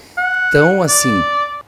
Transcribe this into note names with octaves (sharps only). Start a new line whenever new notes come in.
F#5
D5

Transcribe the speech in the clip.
tão assim,